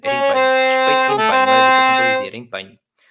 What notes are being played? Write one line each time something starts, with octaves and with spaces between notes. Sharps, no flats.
C#4 C#5
C#5
C4 C5
G#4
A3 A4
C4 C5
C4 C5